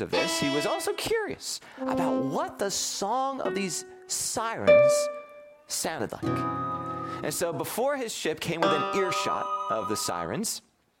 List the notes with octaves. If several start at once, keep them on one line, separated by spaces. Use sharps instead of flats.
E4
C4
F#4
D5
F#2 B2 E3 C4 C#4 E4 F#4 D#6
G3 B5 D#6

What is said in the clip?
of this, he was also curious about what the song of these sirens sounded like. And so before his ship came within earshot of the sirens,